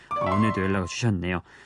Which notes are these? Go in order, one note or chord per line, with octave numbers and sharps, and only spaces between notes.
D6
D5
C#6
E5
C6